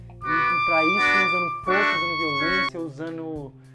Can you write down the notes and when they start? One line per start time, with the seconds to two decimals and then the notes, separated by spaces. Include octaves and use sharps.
0.24 B3 F#4 D6
0.96 B3 D4 F#4
1.66 A3 D4 F#4 C#6
2.38 C#4 F#4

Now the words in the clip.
E, e para isso usando força, usando violência, usando